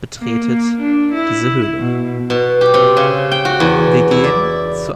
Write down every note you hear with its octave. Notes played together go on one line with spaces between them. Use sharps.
A#3
D4
E4
B2
B2
G4
C3
C#3
G5
F#4
E2
E4
D5